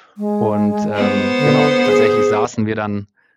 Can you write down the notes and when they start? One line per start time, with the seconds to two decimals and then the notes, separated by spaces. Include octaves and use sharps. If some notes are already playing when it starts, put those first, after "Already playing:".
0.18 G#3
0.96 B3 C5
1.38 D3
1.86 G#4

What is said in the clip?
Und ähm, genau, tatsächlich saßen wir dann